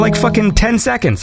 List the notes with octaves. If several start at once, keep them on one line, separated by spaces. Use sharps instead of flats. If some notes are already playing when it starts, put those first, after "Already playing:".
Already playing: E3 G#3